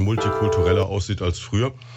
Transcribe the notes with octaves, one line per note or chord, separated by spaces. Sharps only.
E4 G4 A4 B4 F5 A5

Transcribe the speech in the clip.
multikultureller aussieht als früher,